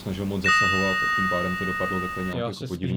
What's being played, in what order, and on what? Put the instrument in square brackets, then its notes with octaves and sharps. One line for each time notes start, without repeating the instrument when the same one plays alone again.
[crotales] D#6 F#6 A#6 E7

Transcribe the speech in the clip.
snažil moc zasahovat a tím pádem to dopadlo takhle nějak Já jako si podivně.